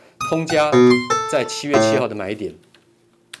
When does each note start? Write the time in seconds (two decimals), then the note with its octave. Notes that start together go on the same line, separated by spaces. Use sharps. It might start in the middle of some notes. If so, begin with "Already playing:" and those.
0.21 D#6
0.50 F#5
0.73 B2
0.90 C6
1.10 A4
1.74 A2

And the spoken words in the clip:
通家在七月七号的买点